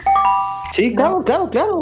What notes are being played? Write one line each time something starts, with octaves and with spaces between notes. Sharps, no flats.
G5
D6
B5